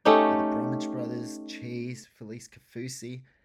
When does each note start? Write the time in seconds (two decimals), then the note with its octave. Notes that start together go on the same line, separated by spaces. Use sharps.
0.05 A3 C#4 D#4 G4